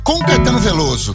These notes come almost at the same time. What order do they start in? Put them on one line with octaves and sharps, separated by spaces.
E3 D3 F#4 B3 A3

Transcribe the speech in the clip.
com Caetano Veloso,